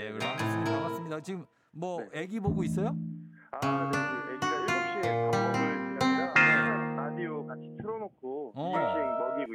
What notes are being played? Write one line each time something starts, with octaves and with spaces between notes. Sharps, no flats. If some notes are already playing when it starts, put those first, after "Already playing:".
C3 D#5 G5 A#5
A2 G#5
E4 A#4
E3 A3 C4 D4
C#3
D4
F#4
F4
A#2
G3
C4
C4
D#3 A#3 F4 C5
A#4 D#5 E5